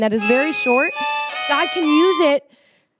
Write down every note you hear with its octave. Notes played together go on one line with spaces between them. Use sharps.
G#4 E6
D#7
D5 A5
D#5 F#5
C6 D6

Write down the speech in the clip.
that is very short. God can use it